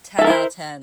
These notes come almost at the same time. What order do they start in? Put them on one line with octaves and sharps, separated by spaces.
E5 A4 A#4 E4 C5